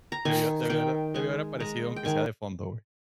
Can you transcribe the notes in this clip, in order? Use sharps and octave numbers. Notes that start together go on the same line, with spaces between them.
A#5
D#3 G#5
D#3 G5
G#3 G#5
G#3 A#5
G5
D#3 G#5